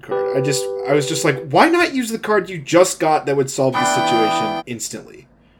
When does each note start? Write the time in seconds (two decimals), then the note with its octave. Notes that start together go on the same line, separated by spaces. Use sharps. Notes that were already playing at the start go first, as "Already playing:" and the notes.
0.11 G4 B4
3.74 E3 B3 D4 G5